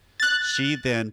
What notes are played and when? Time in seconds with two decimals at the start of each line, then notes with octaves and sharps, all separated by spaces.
0.20 F#6 A6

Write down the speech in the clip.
She then